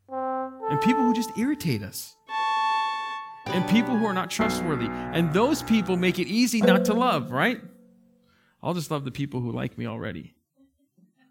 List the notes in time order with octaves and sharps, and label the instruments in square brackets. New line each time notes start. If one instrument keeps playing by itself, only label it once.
[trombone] C4
A4
[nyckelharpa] A5 C#6
[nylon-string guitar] B2 F#3 [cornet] B3 [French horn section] D4 [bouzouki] G4 B4
[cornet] G#5
[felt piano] B1 B2 C7
[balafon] F#3 A#3 B4 C5